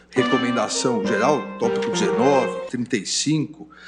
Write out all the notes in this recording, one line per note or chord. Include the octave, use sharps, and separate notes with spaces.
B3 D5
C4
A#4
G3 C5
G3 A#4
F3 A#4
G3
F#3
C5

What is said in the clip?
recomendação geral, tópico 19, 35,